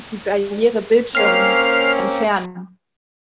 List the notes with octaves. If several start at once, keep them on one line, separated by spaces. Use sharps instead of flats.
A#3 C4 C#4 F6 C7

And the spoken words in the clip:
die, die Barriere Bildschirm entfernen.